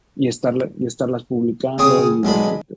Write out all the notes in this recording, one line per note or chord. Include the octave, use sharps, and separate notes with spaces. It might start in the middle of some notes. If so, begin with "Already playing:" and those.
C#3 C4 G#4 C#5 D#6
B1 G#3 D4 B5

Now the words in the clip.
Y, estar, y estarlas publicando y bueno,